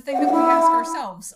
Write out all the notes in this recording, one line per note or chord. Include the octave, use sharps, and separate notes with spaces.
C#5
F#5
D4
F#5
E4